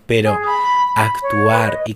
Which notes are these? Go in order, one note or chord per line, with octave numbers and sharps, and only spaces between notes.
G#4
B5
B5
C#5
B4
D#5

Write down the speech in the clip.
pero actuar y